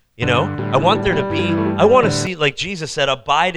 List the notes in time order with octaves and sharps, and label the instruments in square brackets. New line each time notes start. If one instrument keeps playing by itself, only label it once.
[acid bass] G2 [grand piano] D3
[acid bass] A2 [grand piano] G3
[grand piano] E3
G3
G3
[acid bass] G2 [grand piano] E3
[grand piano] G3
E3
A3
G3
G3
[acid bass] A2 [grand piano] D3